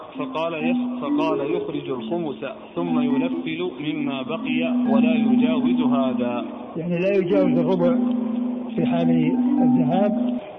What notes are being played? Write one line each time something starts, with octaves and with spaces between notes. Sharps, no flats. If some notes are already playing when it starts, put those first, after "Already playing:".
C4
B3
D4
F4
G#4
A4
G#4
F4
A3
C4
B3
C4
E4
D4
B3
C4
A3
C4
B3
B3
A3
B3
A3
B3
C4
C4
B3
C4
B3
A3
B3
D4
E4
F4
F4
E4
D4
B3
B3
A3
B3
A3
A3
B3
A3
B3
B3
C4
B3
D4
B3
C4
A3
B3